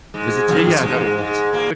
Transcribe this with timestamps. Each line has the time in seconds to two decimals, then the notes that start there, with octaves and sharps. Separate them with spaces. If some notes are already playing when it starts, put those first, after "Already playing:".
0.14 G#2 G#3
0.48 F2 F3
0.60 D#3
0.71 F2 F3
0.83 G#2 G#3
0.94 A#3
1.00 G#2 G#3
1.18 G#2 G#3
1.53 A#2 A#3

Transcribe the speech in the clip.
Visited Yeah, the yeah, support. the